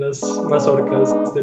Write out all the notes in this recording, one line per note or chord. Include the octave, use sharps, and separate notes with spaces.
G#3 B3 D4
C#4
D#4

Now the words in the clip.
las mazorcas de